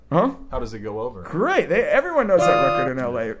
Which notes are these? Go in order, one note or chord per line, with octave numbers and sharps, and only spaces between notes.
D#3 F4 D5 D#6